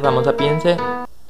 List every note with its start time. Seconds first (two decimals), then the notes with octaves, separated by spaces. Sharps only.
0.04 A#3
0.39 E4
0.78 B3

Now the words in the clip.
famosa piense?